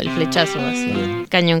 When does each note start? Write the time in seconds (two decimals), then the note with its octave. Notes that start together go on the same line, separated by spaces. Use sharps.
0.07 C3
0.35 G3
0.59 B3
0.95 F3